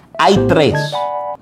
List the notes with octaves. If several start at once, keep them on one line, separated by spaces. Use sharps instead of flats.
E5
A#1 A2 B3 G4 C5
C#4 C#5
D3 D5 D#5 A5 G#6
D5 F#5 G#5 B5